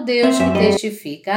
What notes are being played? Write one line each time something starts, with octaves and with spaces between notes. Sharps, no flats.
C4 E5
F#2 E5
G3 D#5